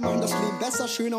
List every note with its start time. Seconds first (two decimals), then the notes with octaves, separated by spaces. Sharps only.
0.03 B2 F3 E4 G#4
0.31 B3 D4 C#5
0.74 A3 A#4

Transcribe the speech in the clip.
machen das Leben besser, schöner